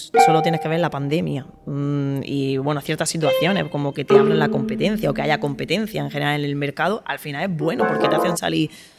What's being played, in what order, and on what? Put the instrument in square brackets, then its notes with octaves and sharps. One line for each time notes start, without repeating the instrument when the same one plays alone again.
[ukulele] A#4 F#5 G5
[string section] C5
[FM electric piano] A3 [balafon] G4 G#4
[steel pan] F#4
A3 A4 C5 C#5 F#5 G5
E4 F4 G#4 C5 D5 D#5
F4 A4 B4 C5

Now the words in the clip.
Solo tienes que ver la pandemia mm, y, bueno, ciertas situaciones como que te abran la competencia o que haya competencia en general en el mercado, al final es bueno porque te hacen salir